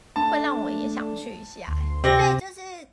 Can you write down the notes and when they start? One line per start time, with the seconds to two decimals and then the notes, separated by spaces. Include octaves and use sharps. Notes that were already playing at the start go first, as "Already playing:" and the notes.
0.16 A3 D4 A5
1.67 D2 C6
2.04 C3 C4 G4 A#6